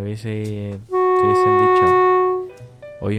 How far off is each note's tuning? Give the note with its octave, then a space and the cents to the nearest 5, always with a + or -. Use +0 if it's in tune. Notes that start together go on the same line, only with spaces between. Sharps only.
F#4 -10